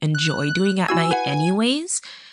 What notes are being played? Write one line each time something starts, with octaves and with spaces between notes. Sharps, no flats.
F#6
E4 F#4 G#5 E6 G#6
B4 F#5 G#5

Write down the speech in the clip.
enjoy doing at night anyways.